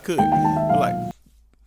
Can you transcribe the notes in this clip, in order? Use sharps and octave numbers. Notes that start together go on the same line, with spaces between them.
D#2 G5
D#3 G5
A5
D#3 E5
B1 F5
A#2